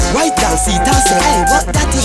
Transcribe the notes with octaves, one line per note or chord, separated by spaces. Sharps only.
F#5
G5
A5
G5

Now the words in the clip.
White girl see say, hey, what that is?